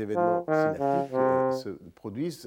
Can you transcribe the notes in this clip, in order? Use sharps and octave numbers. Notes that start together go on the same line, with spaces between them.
F3
D#3
C#3
C3